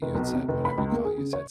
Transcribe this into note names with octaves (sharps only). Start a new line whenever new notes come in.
F1
B1
C3
F1
B5
C#2
A#3
G#4
C#3
C#5